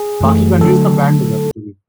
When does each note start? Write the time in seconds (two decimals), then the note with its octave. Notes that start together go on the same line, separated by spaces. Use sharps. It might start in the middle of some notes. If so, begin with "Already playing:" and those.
Already playing: G#4
0.21 F#2 E3 A3
0.61 D3 F#3 A3 A4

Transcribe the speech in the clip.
बाकी कंट्रीज़ का बैंड बजा देते